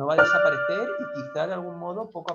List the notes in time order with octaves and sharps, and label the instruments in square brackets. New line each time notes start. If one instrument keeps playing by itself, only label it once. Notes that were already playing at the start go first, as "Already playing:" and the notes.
[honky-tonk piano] D5 F6 F#6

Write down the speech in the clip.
va a desaparecer y quizá de algún modo poco